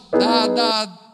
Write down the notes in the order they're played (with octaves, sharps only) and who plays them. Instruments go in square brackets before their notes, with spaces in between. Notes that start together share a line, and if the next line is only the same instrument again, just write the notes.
[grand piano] B3 D#4 G#4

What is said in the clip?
da, da,